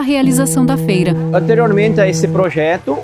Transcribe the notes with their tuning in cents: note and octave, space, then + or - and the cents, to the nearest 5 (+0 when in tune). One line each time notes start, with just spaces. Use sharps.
E3 -35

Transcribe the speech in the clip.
realização da feira. Anteriormente a esse projeto,